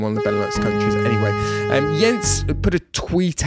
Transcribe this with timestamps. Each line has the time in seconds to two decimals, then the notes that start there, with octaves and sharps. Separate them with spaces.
0.16 G#4
0.55 G#2
2.24 F#1 F2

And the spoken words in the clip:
one of the Benelux countries. Anyway, um, Jens put a tweet